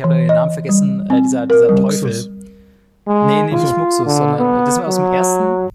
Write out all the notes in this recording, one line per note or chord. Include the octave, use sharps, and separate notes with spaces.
E3
D#5
G3
C4
A#4
G3
G#3
F4
D3
B3
F#3